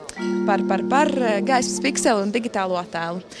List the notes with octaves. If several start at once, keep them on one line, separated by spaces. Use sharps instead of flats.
G3 A#3 F4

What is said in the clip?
par, par, par eh, gaismas pikseli un digitālo attēlu.